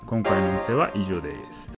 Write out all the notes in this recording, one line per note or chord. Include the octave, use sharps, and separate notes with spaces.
F4 G4 C#5 D#5 A#5 C6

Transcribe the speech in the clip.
今回の音声は以上です。